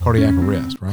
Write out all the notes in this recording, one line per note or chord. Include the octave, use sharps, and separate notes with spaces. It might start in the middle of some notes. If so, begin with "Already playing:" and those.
Already playing: F2
C#4
C#3
C4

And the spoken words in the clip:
Cardiac arrest, right?